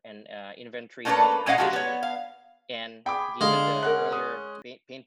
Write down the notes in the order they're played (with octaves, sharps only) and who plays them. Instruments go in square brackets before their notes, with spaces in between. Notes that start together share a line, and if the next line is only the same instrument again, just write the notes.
[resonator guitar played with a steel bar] A3 A#3 C#4 D4 A4 B4
A#2 G#3 C#4 D#5 F5 F#5
F3 F#3 G#3 F#4 G4
B3 C#5
F5
[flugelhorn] G#4 [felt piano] G5 B5 D6
[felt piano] D3 [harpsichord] G#3 [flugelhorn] F5
[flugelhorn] C#4 [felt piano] A#4 F#5 F#6
[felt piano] D#6